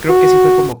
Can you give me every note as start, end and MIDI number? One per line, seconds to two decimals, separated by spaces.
0.09 0.67 66